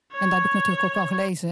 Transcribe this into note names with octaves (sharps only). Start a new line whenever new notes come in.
C#5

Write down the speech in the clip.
En daar heb ik natuurlijk ook wel gelezen.